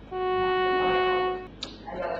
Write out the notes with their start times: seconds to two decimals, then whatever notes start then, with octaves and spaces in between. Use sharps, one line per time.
0.13 F#4